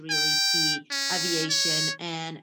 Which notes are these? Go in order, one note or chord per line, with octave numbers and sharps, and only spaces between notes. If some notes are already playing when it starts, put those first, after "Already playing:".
G5
C#4
C#5